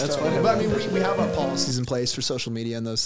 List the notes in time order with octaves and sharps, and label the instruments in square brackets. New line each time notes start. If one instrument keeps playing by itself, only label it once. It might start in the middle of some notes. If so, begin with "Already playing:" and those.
[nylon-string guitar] C#5
C5
F3 G#3 G4 A#4
C3 G#4 C5
A#4 C#5
D#5
F3 G#3 A#4 C#5
C#4 F4